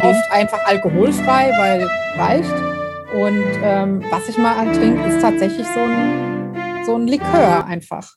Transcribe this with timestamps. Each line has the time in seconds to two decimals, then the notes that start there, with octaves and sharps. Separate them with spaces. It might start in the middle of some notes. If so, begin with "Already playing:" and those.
Already playing: E5
0.55 E5
0.87 E2 B2 G3 B3 D4
1.18 E5
1.50 F5
1.81 E5
2.13 F2 D3 F3 C4
2.44 D5
3.08 B4
3.39 A2 E3 G3
4.03 A4
4.34 A4
4.65 D2 D3 F3 A3 D4 E4
4.97 E4
5.60 F4
5.92 C3 G3 B3 D4
6.55 F4
7.18 E2 D3 G3 D4 G4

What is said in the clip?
oft einfach alkoholfrei, weil reicht. Und ähm, was ich mal halt trinke, ist tatsächlich so ein, so ein Likör einfach.